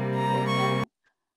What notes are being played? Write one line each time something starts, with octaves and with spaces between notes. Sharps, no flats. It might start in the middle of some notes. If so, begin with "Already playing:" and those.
Already playing: C3 G3 A#3
A#5
C#6